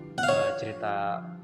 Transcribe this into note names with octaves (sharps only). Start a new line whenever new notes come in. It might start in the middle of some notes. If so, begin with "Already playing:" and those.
F#5
F5
C#5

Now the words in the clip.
uh, cerita